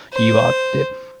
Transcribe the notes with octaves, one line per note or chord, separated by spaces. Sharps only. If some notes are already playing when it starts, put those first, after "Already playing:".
C5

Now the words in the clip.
いいわって